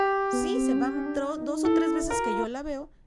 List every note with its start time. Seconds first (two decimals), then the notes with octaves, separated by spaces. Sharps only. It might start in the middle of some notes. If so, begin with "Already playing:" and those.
Already playing: G4
0.33 B3
0.54 C4
0.77 C#4
0.96 C#4
1.06 D4
1.36 D#4
1.65 E4 A4
2.09 F4 A#4
2.19 F#4
2.29 F4